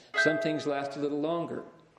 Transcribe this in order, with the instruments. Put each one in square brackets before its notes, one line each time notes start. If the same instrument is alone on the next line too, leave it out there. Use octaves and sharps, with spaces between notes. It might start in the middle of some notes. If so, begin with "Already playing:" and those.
[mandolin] G#4 E5 G6